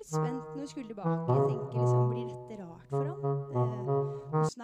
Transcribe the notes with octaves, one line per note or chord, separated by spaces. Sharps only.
D#3
E3
B2
C#3
B2
C#3
C#3
B2
C#3
D#3